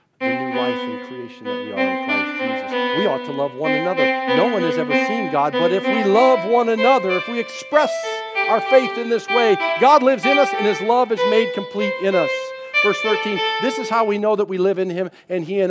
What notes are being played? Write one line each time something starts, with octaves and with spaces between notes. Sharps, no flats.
C4
B3
B3
C4
D4
C4
B3
C4
C4
B3
B3
C4
B3
C4
E4
C5
D5
E5
A4
G4
G4
G4
E4
G4
A4
B4
C5
C5
D5
A4
A4